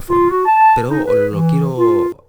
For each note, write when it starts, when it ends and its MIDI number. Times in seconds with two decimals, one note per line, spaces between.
0.10 0.29 65
0.30 0.44 66
0.46 0.79 81
0.90 1.01 63
1.07 1.25 71
1.32 1.68 52
1.78 2.10 65